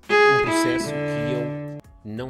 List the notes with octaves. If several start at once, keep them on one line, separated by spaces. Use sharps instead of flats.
G#4
E4
D3